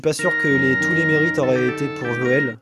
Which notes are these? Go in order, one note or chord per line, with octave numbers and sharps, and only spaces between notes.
D#3 A#4
F#2
D#3
D#3
D3 A4
G4
D3 A4
A3 G4
A#4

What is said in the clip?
pas sûr que les, tous les mérites auraient été pour Joel.